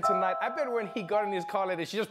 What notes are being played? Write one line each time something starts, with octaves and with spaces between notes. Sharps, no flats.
E5 F5 G5 C6 E6
G#5